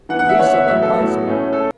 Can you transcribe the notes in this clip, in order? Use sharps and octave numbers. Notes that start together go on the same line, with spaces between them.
E3 B3 F#5
F#5
E5
E3 B3 C#5
E5
A2 F#3 B3 E5
A4
A2 F#3 B3
A2 A3 C#4
A4